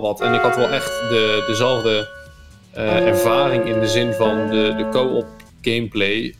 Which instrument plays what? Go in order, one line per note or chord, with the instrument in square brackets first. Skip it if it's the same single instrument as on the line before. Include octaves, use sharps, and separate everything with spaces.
[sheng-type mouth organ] F#4 F5 [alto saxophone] G#4
[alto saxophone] A3 [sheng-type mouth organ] F#6
[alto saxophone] C#5
[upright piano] F3 [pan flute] C#5
[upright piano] A3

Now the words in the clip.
wat. En ik had wel echt de, dezelfde eh, ervaring in de zin van de, de co-op gameplay